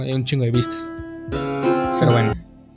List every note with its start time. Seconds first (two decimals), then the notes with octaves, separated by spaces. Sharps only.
0.54 E4
1.32 C#3 B4 E5 F5
1.63 C4 E4 F4 C5
2.10 G#3 A4 F5 F#5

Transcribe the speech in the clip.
Hay un chingo de vistas. Pero bueno.